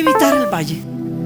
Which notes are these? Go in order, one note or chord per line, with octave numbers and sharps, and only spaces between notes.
C5
A4
E5
D5